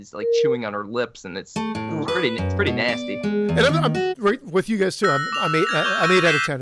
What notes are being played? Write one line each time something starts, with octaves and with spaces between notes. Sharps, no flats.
A#4
A3
A2
B4
F#2
B2
D5
G#3
E2
D#3
F#4
E6 F#6 A#6
D6 F7
F6 G#6 A#6
C#6 D6 G6 G7
C#6 E6 A#6 D#7
F#6 G6 B6 C7 E7 G7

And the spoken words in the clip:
is like chewing on her lips, and it's it's pretty it's pretty nasty. And I'm, I'm right with you guys too. I'm I'm eight. I'm eight out of ten